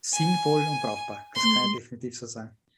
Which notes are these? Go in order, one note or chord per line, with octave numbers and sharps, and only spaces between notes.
G#5
C6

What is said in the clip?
sinnvoll und brauchbar. Das kann Mhm. ich definitiv so sagen.